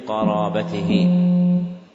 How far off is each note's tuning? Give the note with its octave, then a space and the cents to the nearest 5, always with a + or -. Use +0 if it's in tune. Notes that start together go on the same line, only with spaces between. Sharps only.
F3 -40
F3 +35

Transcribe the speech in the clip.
قرابته.